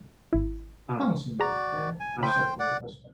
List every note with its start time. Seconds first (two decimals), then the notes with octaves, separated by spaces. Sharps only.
0.33 G#1 E4
1.40 F#4 G#4 D5 A#5
2.00 G#5
2.23 C5 G5 B5
2.59 D5 F#5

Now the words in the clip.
うんかもしれないですね。確か